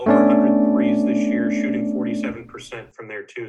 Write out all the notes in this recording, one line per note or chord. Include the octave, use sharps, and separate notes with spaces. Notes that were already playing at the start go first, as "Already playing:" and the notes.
A3 B3 C#4 D4 D5